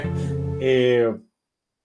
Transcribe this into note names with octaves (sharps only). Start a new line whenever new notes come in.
F2 C#3 F3 A4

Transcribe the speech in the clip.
eh,